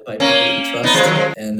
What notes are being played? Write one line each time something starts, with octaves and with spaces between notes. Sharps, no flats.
A#3 C#4
B3 D#4
F3 G#3
D#3 F#3
F3 G#3